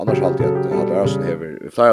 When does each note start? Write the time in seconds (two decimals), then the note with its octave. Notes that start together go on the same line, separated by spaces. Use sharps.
0.07 C#3 F#3 G4
0.23 G4
0.40 C#3 F#3 A4
0.55 G4
0.71 B2 G3 A4
1.03 C#3 G3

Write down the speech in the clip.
annars har alltid att hade Arsenal här flera